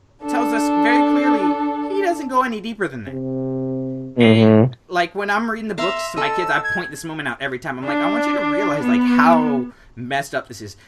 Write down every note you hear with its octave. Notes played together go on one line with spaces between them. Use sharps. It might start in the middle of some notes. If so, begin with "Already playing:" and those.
D4 A4
C3
E5 F5 A#5 C6
A4 D#5 E6
G#6
D4
B3